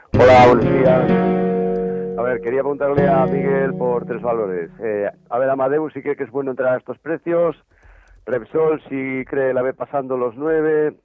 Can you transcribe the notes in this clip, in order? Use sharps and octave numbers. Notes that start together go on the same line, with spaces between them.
G#2 C3
A#2 C#3
C#3 F3
D#3 F#3
F#3 A#3
D#3 F#3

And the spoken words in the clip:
Hola, buenos días. A ver, quería preguntarle a Miguel por tres valores. Eh, a ver, Amadeus, si cree que es bueno entrar a estos precios. Repsol, si cree la ve pasando los nueve.